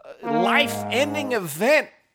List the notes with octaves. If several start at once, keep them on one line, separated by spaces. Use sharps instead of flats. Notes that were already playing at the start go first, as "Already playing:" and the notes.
A#3
G#2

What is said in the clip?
life ending event